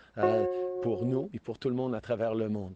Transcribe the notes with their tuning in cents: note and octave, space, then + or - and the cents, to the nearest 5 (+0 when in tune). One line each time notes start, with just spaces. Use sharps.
F#4 -25 C#5 -45